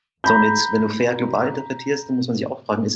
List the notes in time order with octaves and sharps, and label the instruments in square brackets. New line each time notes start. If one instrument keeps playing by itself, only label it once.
[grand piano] A#5 B5 G6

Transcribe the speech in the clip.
So, und jetzt, wenn du fair global interpretierst, dann muss man sich auch fragen, ist